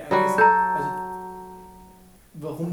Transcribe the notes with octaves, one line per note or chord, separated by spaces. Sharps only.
F#3 G3 F#4
A4 A#5 G6